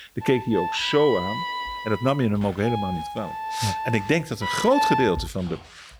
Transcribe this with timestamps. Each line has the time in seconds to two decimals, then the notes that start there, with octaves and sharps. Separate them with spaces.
0.21 A5
0.52 A5
0.81 B5
2.61 G#5
3.22 A5
4.42 B5
4.72 A5